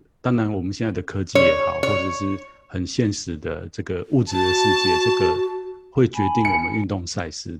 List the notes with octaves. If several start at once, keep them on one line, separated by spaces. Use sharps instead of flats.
C#5
C#5
F#4 A5
G#5 A5 B5
C#7